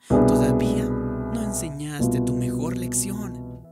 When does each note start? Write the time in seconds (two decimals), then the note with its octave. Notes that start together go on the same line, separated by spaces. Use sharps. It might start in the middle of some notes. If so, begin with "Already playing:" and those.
0.10 C2 B2 B3 D4 G#4
1.99 C2 B2 B3 F4